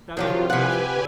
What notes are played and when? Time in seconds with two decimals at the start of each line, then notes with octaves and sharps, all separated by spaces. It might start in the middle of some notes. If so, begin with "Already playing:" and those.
0.17 C2 D#3 F3 F#3 F4 G4
0.50 C3 G4 B4 F#5 G#5